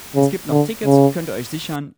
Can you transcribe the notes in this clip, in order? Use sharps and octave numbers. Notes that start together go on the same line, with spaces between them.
C#3
D3
C#3